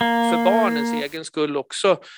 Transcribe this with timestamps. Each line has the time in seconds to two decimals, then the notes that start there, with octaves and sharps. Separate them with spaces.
0.01 A#3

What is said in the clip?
för barnens egen skull också